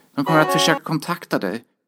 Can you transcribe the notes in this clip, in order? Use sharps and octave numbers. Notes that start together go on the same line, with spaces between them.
C#4 F#4 B4 B5
C#4 C#5